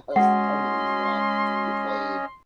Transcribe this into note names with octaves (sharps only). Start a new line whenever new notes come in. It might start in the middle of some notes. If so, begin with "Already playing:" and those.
G#3 C#4 F#4 D#5 F#5 C6